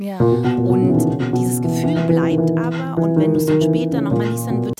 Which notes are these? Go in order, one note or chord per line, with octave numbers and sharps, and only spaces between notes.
A#2
B2
B2
A#2
B2
C#3
E3
D#3
C#3
B2
B2
E3
E3
E3
E3
E3
D#3
E3
E3
D#3
D#3
D#3
E3
D#3
C#3
A#2
B2